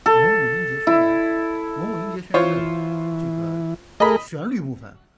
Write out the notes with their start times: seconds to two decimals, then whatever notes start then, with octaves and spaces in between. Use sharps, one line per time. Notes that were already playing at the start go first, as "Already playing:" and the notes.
0.06 A4
0.87 E4
2.34 E3 F4 C5 C#5
4.00 A3 G#4 A#4 D#5 B5